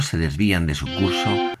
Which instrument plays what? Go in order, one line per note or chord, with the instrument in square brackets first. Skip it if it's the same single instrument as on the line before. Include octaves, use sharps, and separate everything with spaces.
[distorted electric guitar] C4 [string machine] F4 G5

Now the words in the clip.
se desvían de su curso